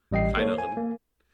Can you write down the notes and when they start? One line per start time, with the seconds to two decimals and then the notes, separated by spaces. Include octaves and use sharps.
0.11 A1 G3 D#5 G5 C7
0.37 A#3 A4 C5 C#5
0.58 G#5
0.77 A#3